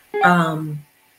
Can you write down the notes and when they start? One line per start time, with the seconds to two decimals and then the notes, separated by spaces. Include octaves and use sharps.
0.14 G#4
0.21 G5
0.28 F5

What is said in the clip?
um,